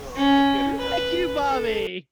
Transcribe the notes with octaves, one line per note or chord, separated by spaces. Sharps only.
C#4
B4
A4